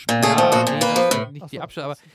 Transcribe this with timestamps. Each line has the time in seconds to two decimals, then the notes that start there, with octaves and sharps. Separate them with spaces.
0.09 A#2
0.22 A3 G#4
0.38 F3
0.52 A#2 F#4
0.67 A#2
0.81 A#3 B4
0.96 F3
1.11 A2